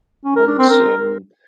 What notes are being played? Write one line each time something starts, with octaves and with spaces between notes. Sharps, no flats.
C#4
A#4
D4
C4
A#4